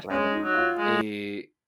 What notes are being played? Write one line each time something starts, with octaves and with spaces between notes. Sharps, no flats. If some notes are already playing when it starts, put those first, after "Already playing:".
G#3 C#4
D#4
F#3
F4
G#3